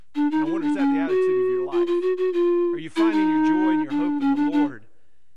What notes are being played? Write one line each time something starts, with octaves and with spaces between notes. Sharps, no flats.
D4
D#4
E4
D4
C#4
F#4
F4
F4
F#4
F#4
F4
E4
D#4
D4
C#4
D4
D4